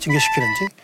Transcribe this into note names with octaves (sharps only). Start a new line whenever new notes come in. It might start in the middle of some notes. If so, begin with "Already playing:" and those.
B5
A5
B5